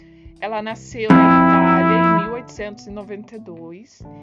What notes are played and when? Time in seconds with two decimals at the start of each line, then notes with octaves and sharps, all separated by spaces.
1.10 F2 E4